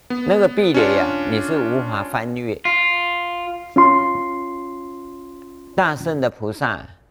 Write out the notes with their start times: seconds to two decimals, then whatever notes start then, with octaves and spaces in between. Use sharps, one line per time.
0.10 B3
0.74 C#4 D4 F4
2.65 F4
3.76 C#4 F4 C6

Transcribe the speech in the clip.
那个壁垒呀、你是无法翻越。大圣的菩萨，